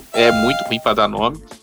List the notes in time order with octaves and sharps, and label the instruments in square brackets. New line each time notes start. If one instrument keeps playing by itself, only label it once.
[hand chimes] D#5 G5 [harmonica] F5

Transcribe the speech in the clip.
é muito ruim para dar nome.